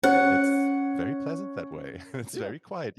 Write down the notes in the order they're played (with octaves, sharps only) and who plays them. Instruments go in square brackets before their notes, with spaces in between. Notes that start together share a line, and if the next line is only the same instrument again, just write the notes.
[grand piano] C#4 [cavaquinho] F#5